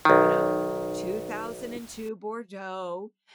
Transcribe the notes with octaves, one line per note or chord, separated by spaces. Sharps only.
B1 D#3